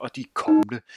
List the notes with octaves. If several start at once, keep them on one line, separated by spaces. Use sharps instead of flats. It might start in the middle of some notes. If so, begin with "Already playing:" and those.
D#4